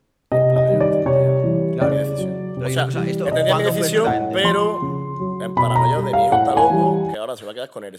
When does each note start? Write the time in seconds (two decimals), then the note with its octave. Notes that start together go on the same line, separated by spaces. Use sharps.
0.32 C3 D#5
0.56 D#5
0.68 G3
0.73 D#3
0.80 D5
1.06 C3 C#5
1.44 E3 G3
1.81 C#3 D5
2.18 F#3
2.57 C3
2.93 E3 G3
3.26 D5
3.32 C3 D#5
3.69 E3 G3
4.07 A2 F#5
4.44 F3 C6
4.82 C#3
5.19 F#3
5.57 B2 B5
5.75 A#5
5.95 G3
6.13 F5
6.32 A2 F#5
6.57 G#5
6.70 E3 G3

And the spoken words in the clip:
y en plan, ellos entendían Claro. mi decisión. Pero o sea, cosa, esto, entendían mi ¿cuándo fue decisión, pero en paranoia de mi hijo está loco, que ahora se va a quedar con el